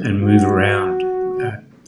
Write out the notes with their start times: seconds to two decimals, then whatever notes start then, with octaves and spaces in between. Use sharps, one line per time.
0.20 F4
0.26 F#4